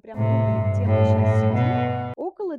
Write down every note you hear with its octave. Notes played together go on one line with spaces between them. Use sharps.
A2 C3
G2
A2
A2
B2